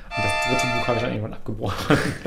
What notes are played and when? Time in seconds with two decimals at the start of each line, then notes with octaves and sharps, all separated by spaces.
0.12 D#5 F5 A5 D6 E6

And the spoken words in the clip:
Und das dritte Buch habe ich dann irgendwann abgebrochen.